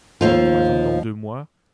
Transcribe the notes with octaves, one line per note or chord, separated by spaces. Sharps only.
D#2 F3 F4